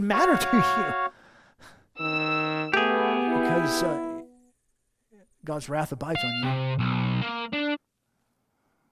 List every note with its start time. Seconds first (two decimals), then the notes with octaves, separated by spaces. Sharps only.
0.13 F#4 C#5 F5
2.00 D#3 E6
2.74 A3 B3 G4 G#4
3.28 E4
6.15 F5
6.43 C3
6.79 B1
7.22 A#3
7.53 D4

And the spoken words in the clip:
matter to you. Because uh, God's wrath abides on you.